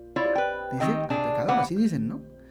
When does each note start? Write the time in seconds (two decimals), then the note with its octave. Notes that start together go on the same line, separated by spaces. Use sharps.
0.16 E4 F4 C#5 D5
0.35 B4 G5
0.80 D#3 C4 D#5 G5
1.10 C3 D4 G#4
1.48 E3 A#3 B3 F#5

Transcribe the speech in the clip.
dice, al pecador. Así dicen, ¿no?